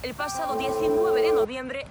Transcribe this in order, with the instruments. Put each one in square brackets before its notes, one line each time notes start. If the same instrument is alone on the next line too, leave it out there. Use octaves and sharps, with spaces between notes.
[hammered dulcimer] G4
C4
A2
C4
A2
A2
G4
G4